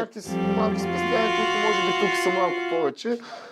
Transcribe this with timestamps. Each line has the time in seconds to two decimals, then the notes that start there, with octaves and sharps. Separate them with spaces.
0.25 F2 G3
0.80 F4 F#4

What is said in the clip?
някакви малки спестявания, които може би тук са малко повече.